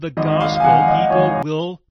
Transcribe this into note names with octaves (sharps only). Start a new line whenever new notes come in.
G#1 D#5
F5
G#5
G#1 F#5
D#5
G#1 C#5